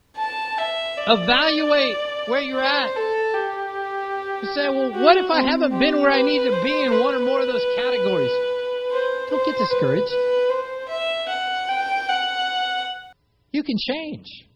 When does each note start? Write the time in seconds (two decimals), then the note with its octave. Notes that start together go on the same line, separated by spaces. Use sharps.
0.17 A5
0.58 E5
0.97 D5
2.55 C5
2.96 A4
3.34 G4
4.94 F#4
5.33 C4
5.73 G4
6.13 B4
6.52 C5
6.91 B4
8.91 C5
9.30 C5
9.70 B4
10.09 B4
10.49 C5
10.88 E5
11.29 F#5
11.68 G5
12.08 F#5